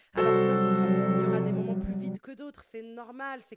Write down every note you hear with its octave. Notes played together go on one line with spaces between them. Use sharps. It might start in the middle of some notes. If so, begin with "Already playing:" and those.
C3 F#3 G3 F#4 A4 C5